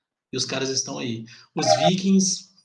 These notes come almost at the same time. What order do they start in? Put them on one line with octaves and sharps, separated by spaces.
G5 D#5 F5